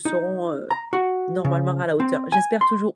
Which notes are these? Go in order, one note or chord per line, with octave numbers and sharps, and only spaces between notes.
D#4
A#5
F#4
C#3
C4
G#5
C6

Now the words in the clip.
seront normalement à la hauteur. J'espère toujours